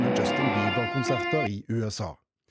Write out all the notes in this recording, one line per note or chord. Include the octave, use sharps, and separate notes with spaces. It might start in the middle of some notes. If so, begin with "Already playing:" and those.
Already playing: G#2 F#3 B3
F4
D4
F4
F4
F4